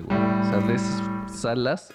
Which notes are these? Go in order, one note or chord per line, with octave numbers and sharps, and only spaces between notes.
A2 G3